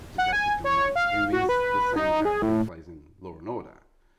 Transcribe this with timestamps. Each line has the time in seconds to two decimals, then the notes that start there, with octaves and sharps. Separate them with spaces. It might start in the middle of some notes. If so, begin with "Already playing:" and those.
0.18 F#5
0.33 G#5
0.64 C#5
0.96 F5
1.32 F#4
1.49 B4
1.96 D#4
2.25 G#4
2.42 A2